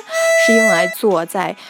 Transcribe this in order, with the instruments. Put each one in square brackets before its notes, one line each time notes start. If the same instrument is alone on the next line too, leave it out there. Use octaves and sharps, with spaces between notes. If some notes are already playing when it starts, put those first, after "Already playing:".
[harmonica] E5